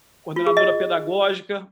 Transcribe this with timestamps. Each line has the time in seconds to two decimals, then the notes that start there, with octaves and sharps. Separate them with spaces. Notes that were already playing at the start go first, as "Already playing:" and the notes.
0.36 F4
0.47 G#4
0.57 D#5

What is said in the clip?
coordenadora pedagógica.